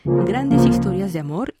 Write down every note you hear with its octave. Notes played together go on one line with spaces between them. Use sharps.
C#2 C#3 F3 A#3
C#2 C#3 F3 A#3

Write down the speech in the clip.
grandes historias de amor